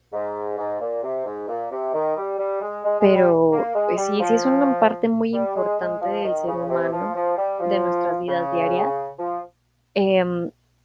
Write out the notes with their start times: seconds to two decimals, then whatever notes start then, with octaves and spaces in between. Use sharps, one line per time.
0.13 G#2
0.58 G#2
0.80 A#2
1.03 C3
1.26 G#2
1.48 A#2
1.71 C3
1.94 D#3
2.17 G3
2.39 G3
2.62 G#3
2.84 G#3
3.00 G#3
3.15 G3
3.52 A#3
3.75 G#3
3.98 G3
4.20 F3
5.34 G3
5.56 G#3
5.80 G#3
6.02 F3
6.24 D#3
6.47 C#3
6.69 C3
6.92 F3
7.15 F3
7.37 G3
7.60 F3
8.28 C#3
9.19 F3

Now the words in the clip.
pero pues sí, sí es una parte muy importante del ser humano, de nuestras vidas diarias. Em,